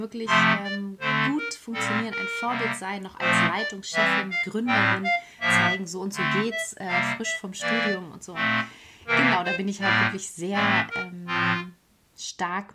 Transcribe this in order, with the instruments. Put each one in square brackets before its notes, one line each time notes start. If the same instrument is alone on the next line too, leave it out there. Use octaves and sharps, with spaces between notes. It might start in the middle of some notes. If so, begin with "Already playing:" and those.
[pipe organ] C3 F3 A3 C4 C6
D5
D3 A3 C4 C5
A#4
A#2 G3 C4 A4
A#4
C3 G3 A#3
A#2 F3 A3 C4 C5
D5
E3 G3 C4 E5
F5
A2 G3 C4 G5
F5
A2 F3 A#3 E5
D3 A3 C4
E5
C3 G3 A#3 F5
E5
E3 A#3 D5
A#2 A3 C4
C3 E3 A#3 A#4
C5
A2 G3 A#3 D5
A2 E3 A3 C4 D5
A#4
A2 F3 C4 F4